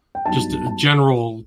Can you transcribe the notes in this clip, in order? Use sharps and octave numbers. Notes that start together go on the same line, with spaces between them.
G5
G2 F#3 B3 D#4 A5
A5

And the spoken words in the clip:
just a general